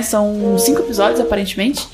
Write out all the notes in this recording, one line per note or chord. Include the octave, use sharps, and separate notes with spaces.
F#3 A#3 A#4
C4 E4 A#4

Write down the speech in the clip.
São cinco episódios, aparentemente.